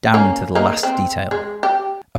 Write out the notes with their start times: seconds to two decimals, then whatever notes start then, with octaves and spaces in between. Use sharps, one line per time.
0.14 A#3 C#4
0.55 A#3 D#4
0.83 C4
1.31 G#3
1.63 G4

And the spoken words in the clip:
down to the last detail. A